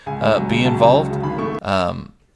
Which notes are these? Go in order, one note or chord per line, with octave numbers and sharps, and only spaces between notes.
C#2 G#5
C#2
F#3
C#3
C#2 A5
C#2
F#3
C#3
G#1 B5
A3 C#6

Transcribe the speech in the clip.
uh, be involved. Um,